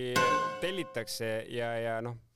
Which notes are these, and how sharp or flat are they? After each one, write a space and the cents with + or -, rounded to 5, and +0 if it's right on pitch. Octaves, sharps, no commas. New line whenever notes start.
C5 +20 F#5 +0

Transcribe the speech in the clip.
tellitakse ja, ja noh,